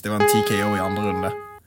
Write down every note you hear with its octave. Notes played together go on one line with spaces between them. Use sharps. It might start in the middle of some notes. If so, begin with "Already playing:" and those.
G#4